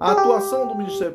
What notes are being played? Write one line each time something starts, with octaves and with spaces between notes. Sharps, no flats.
G#4
G4